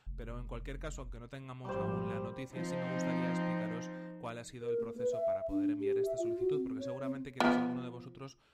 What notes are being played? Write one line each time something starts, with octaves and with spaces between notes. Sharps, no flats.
F1
G#1 F3 G3 C5 D6
F3 C4 D#4
A#4
A#3
B4
E5
D4
G4
E5
F4
F#4
C4
C#5
C4
F3 B3